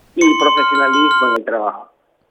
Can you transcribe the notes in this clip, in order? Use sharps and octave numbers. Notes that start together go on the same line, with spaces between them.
C6 C#7
C6
F6
F6
C6
F6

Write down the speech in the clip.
y profesionalismo en el trabajo.